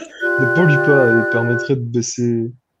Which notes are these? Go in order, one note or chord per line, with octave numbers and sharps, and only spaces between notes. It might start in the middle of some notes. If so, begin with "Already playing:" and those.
F4 G4 D5 F#6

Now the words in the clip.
ne pollue pas et permettrait de baisser,